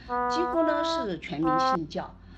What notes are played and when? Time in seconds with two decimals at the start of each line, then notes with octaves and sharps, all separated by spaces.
0.10 B3
0.54 E4
1.45 C4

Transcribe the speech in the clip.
几乎呢是全民信教，